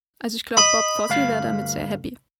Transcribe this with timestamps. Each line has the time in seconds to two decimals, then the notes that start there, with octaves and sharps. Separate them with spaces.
0.57 D#5 B5
1.09 D2 G2 F5